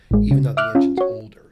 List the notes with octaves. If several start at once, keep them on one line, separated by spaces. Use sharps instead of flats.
A1 G#3
C#3
E5 D6 F6 F#6
C#4 F4
F#4 C#5